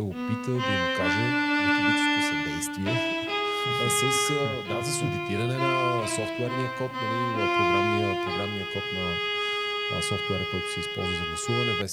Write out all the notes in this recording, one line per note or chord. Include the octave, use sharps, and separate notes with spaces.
B3
C4
D4
E4
G#4
F4
F4
E4
C4
C4
F4
G#4
G#4
G#4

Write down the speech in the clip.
опита да им окаже методическо съдействие с, да, с аудитиране на софтуерния код, нали, програмния, програмния код на софтуера, който се използва за гласуване, весь